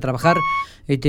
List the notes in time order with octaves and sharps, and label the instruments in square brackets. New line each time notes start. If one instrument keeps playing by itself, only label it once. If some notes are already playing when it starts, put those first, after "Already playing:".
[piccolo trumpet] C#6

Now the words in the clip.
trabajar, este,